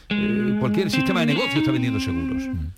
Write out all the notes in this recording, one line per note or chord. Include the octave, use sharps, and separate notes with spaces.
G#3
C4
A#3
C4
C#4
D#4
C4